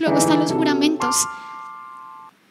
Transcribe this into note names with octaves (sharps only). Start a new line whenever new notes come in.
D3 E3 G#3 D#4 E4
C3 F#3 A4
A5 C6 D6 F6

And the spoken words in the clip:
luego están los juramentos.